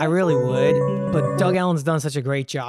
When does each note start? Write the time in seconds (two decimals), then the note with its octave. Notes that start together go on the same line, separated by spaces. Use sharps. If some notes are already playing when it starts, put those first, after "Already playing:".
0.23 A4
0.29 C#3 B4
0.49 G3
0.55 B4
0.69 C#3
0.81 C#5
0.88 G3
1.07 C#3 C#5
1.16 D5
1.24 C#3 C#5
1.37 F#4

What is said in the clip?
I really would. But Doug Ellin's done such a great job.